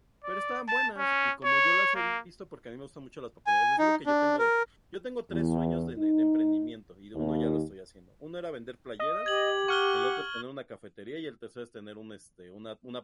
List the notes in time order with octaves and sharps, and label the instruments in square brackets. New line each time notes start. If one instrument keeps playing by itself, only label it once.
[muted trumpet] D5
A5
C#4
C#5
A#3
[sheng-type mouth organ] G#5
D#4
D4
A#4
[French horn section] E2
D#4
D#2
[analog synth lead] D#5
[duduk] G4 [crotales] G#6 F#7
[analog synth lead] F#5 [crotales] C#6 F6 G7